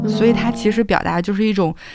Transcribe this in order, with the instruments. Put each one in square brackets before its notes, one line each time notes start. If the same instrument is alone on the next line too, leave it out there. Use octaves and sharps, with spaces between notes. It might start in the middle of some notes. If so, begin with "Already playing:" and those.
Already playing: [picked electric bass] D#3 G3 A#3
[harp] A2
A#2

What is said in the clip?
所以他其实表达就是一种